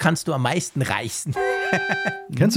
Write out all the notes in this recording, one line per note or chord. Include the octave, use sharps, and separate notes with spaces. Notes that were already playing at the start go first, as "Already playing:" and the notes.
G4 F#5 G5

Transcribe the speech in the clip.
kannst du am meisten reißen. kennst